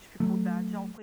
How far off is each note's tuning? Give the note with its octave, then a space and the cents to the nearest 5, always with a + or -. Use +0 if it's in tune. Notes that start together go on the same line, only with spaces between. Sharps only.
F#3 +0 A3 +0